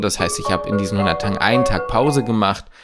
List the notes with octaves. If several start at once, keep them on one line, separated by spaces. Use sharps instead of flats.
G#4
D5 G#5 C#6
B4
D5 F#5 C#6
A4
C#5 F#5 C#6
B4
F#5 A5